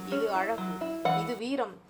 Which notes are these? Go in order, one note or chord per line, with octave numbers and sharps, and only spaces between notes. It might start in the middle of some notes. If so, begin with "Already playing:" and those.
Already playing: F#3
C#4
E4
F#3
E4
E3 F#5